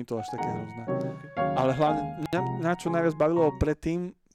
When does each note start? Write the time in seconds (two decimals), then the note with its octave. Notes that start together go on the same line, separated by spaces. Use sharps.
0.17 F#5
0.28 G#5
0.38 F2 D#3 G#3 F#5 A#5
0.87 C#2 C3 D#3 F#3 C#5
1.37 D#2 C#3 F#3 C#5 F5
1.87 D#2 C#3 G#3 F5 G#5
2.37 C2 C3 F3 G#3 F#5 A#5
2.86 C#2 C#3 F3 G#3 G#5 C6
3.36 C2 C3 F#3 A#5 C#6